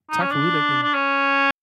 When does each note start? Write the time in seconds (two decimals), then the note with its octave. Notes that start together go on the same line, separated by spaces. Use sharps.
0.10 D#4
0.22 C#4
0.31 D4
0.82 D4
0.94 C#4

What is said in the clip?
Tak for udlægningen.